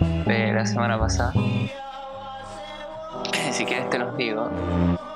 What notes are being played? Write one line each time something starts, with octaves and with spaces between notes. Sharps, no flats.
E2 E3
A2 G3 G#3
C2 F#2
G#2 B2 G3 G#3
B2 E3 G3
D#3 D4
F2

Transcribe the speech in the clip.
de la semana pasada. Si quieres te los digo.